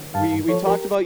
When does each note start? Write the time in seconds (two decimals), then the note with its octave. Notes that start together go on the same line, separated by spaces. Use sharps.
0.14 G2 F5 A5
0.48 F3 A4 C#5
0.66 G4 A#4